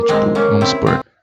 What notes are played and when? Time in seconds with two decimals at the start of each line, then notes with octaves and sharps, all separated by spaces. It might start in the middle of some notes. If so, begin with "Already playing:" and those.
Already playing: A#3
0.09 G#3 C4
0.35 A#3 C#4
0.61 C4 E4
0.87 C4